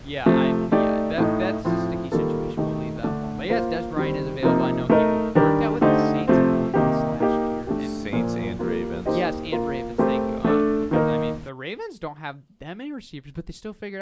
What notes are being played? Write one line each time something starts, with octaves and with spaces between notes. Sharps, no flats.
C3 F3 A3
A3 D#4 G4 D5
A2 A3 D#4
A2 F3 C4
D#3 G3 A#3 F4 A4
D#3 A3 D#4 G4
D3 A3 D4
A#3 F4 C5
D#3 G3 C4
C3 F3 A#3 D#4 A#4
A3 D#4 A#4 D#5
D#3 G3 D4 G4 A#4
D3 A3 D#4 G4 C5
C3 F3 A3 C4
C3 D#3 A#3 D#4 G4
A#3 D#4 G4
A3 D4 G4
A#2 F3 A#3
G3 A#3 F4
A#3 D#4 G4 C5 D#5
A#3 F4 A#4
A3 C4 G4 A#4
A3 D4 A4
D#3 A#3 D#4 A#4